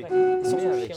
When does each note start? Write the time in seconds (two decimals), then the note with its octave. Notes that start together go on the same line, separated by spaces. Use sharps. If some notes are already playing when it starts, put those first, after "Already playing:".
0.10 F#4
0.44 F#4